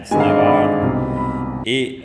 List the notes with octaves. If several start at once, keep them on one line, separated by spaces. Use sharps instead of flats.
G#1 G2 D3 G#3 G#5
F5
D#5
D5
B5
C2 B2 G3
B5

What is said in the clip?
19h et